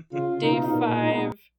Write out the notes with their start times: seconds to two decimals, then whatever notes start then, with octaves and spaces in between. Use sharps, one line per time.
0.12 C#3 F4
0.43 B2 D#4
0.54 F4
0.64 D#4
0.72 A#2
1.02 D#4
1.12 B3